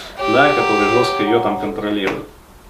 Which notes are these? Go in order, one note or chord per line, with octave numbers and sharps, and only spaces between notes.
G4 C#5
F#5 A#5
C#5
F#5 A#5
A4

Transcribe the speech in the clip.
да, который жестко ее там контролирует.